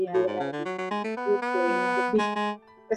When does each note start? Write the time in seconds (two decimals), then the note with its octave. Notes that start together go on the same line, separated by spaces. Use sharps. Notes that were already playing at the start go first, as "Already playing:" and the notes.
0.14 A2
0.27 G#2
0.40 C#3
0.53 D3
0.65 F#3
0.78 F#3
0.91 G#3
1.04 A3
1.17 B3
1.42 B3
2.18 G#3
2.36 G#3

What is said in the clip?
Iya. juara di Replay Iya. lebih ke